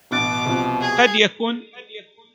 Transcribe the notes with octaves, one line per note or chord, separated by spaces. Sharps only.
A1 B2 D6 F#6 A6
C2 F3
G#4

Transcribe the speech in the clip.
قد يكون